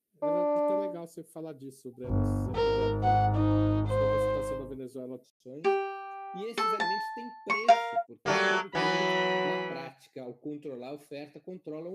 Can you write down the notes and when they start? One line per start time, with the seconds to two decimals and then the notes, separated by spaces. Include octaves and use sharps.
0.22 D4
2.07 G1
2.55 G#1 G#2 A#4
3.03 F#5
3.35 D#4
3.87 C5
5.64 G4
6.58 A4
6.80 A5
7.50 C#6
7.68 A#4 F5
8.26 F#3 G3 A3 A#3
8.75 E3 F#3 B3 B5